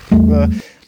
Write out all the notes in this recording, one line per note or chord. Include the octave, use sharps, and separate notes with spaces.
E2 G3 A3